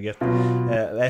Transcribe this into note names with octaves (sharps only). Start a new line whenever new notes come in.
B2 F#3 F4